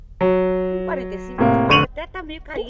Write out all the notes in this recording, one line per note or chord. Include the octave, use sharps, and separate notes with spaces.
F#3
A2 C3 A#3
F1 D3 C#6 D#7 F7 F#7